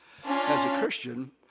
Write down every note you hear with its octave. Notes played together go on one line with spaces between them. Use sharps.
C#4 D4 F4